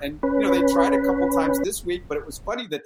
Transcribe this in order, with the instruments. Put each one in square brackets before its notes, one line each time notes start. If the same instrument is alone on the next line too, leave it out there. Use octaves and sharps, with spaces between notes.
[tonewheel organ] C#4 B4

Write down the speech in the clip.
And, you know, they tried a couple times this week, but it was funny that